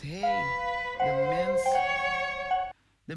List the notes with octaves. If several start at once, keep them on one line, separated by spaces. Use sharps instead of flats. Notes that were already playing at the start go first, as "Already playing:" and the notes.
B4 F5
C5 F#5
G5
C#5 F#5
F#5